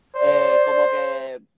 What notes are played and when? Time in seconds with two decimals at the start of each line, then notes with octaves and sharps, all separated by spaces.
0.15 C5 D5